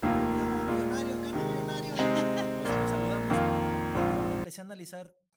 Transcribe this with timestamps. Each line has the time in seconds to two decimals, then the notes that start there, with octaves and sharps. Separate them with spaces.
0.02 F1 D#2 D#3 A#3 F4
0.68 A#2 G#3 F4
1.33 C3 D#3 G#3
1.99 C3 G#3 C4 D#4 G#4
2.65 A#1 A#2 A#3
3.30 F2 D#3 A#3 F4
3.95 A#1 G#2 F3 C4 F4